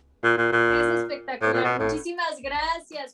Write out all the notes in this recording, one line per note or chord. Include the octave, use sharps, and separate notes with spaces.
A#2
A#2
A#2
A2
A#2
B2
A2